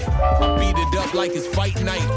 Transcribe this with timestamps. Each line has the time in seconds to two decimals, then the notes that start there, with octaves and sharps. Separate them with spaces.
0.19 C#5 D#5 F#5 D6
0.39 D4 G#4 D5 F5 D6 F#7
0.74 B5
1.13 F4 C5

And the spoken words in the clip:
I beat it up like it's fight night.